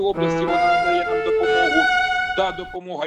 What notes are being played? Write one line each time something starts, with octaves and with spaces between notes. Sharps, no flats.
E3
F5
A4
F#5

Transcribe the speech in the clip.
області. Вона надає нам допомогу. Та допомога,